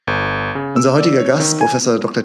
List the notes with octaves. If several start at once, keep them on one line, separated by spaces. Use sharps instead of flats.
G1
C#3
E6
D5
C#5
D#3
G#5